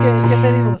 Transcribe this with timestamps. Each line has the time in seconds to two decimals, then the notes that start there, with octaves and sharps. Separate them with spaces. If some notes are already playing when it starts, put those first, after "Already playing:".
Already playing: A#2
0.24 A#2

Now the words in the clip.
¿qué, qué pedimos?